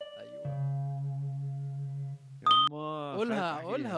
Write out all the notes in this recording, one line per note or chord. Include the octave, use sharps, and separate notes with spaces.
D5
C#3
D#6 G7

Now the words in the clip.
أيوه يما قولها، قولها،.